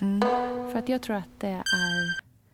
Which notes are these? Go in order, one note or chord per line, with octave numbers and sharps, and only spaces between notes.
B3
G6